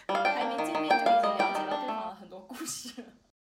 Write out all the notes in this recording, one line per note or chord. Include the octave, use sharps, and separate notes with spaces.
G3
F5
D4 G5
A#3
D#3
D#3
A#3 G5
G3 F5
G3 D#5
G3 G5
D#3
D4
A3